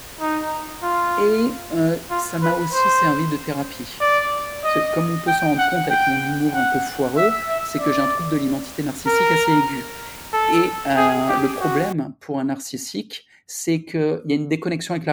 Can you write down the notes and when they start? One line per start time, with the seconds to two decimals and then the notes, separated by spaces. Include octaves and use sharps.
0.21 D#4
0.83 F4
2.10 F4
2.42 B4
2.74 C5
4.00 D5
4.64 D#5
5.27 G5
5.58 F#5
5.90 G5
6.53 F#5
7.17 E5
7.49 E5
7.80 D5
9.07 A#4
10.33 A4
10.97 G#4
11.28 G4
11.60 F#4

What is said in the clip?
et euh, ça m'a aussi servi de thérapie. Comme on peut s'en rendre compte avec mon humour un peu foireux, c'est que j'ai un trouble de l'identité narcissique assez aigu. Et euh, le problème pour un narcissique, c'est qu'il y a une déconnexion avec la